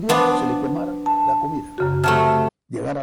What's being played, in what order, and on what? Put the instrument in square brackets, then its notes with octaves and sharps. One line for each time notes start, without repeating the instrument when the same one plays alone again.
[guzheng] F3 B3 D4
[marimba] A5
F#2 C#3 F#4
[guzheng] C3 F#3 A3 [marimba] A5 F6